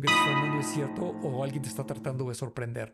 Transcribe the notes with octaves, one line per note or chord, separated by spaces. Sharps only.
A2 F3 D#4 B5 D#6